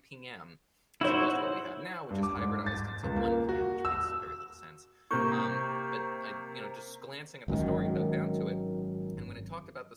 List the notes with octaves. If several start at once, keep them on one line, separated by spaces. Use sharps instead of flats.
D#4 E4 F#4 C5 C#5
G2
D6
G#2
A6
C#2
A#3
F#4
E6
C3 A#3 C#6 G6
G#1 F#2 A#2 D#3